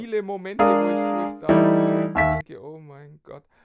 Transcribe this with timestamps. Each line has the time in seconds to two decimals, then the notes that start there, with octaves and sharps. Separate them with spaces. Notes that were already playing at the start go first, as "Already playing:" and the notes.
0.59 G#3 D4 G#4 A#4 F5 D#6
1.49 E3 G3 A3 D#4 E4
2.15 D#2 E5 B6